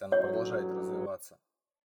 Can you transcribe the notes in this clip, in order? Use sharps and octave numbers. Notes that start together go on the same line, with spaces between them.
A1 G2 F#3 C#5